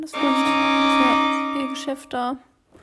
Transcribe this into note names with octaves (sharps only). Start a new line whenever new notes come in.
C#4 D#4 D6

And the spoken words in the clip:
Das fand Und, ich schon auch ein bisschen ja, krass. ihr Geschäft da